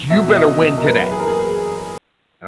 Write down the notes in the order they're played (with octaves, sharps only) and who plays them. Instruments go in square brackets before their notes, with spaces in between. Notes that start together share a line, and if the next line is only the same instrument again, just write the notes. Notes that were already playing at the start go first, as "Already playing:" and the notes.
Already playing: [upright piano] E2
B2 E5
E2 D#5
B2 D#5
A#4
F#2 B4
E3 G#4
A#4
G#4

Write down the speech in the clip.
you better win today. I